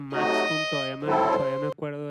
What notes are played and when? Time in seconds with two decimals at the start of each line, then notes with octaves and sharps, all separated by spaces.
0.14 C3 F#3 A3 D#4 F#4 D#5
1.04 G#2 F#3 C4 E4 A4 C5